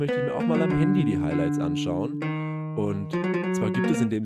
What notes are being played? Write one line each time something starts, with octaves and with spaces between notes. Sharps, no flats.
B3
A#3
F#3
D3
D3
D#3
F3
F#3
F3
F#3
F#3
A#3
A#3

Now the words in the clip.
möchte ich mir auch mal am Handy die Highlights anschauen. Und zwar gibt es in dem